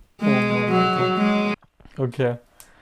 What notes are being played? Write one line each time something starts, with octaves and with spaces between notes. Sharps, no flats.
G#3
F#3
G#3